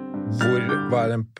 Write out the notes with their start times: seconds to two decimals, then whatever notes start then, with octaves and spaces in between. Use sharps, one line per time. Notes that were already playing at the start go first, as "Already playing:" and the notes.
Already playing: D3 G3 C4
0.14 G2
0.41 G3 F6 A6
0.69 D3 D6 G6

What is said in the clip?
hvor, hva er den